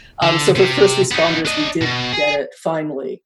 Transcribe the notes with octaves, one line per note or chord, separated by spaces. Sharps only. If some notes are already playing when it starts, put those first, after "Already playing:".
D3
C3
B3 D#4
D4 D#5
B2
G#4